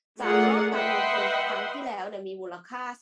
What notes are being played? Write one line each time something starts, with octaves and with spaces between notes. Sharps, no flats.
A3 F4 G#4 A#4 D5 F#5
B4 D#5 E5 F#5 G5 C6